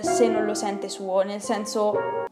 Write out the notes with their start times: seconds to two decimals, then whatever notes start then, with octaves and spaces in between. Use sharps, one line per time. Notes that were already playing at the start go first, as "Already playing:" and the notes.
0.04 E4 F#4 F5
0.36 G4
1.44 C5
1.93 G4 G#4 A#4 C#5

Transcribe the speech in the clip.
se non lo sente suo, nel senso